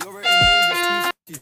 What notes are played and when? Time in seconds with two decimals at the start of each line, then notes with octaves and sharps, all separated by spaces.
0.24 F5
0.73 F4